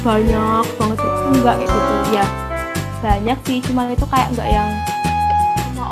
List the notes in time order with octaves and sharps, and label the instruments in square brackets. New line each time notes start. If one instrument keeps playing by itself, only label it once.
[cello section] B3 D#4 E4 G#4 A#4 B4
[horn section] F#3
C#4
A4
E4
[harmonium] G#5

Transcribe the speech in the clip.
banyak banget itu nggak kayak gitu ya banyak sih cuma itu kayak nggak yang semua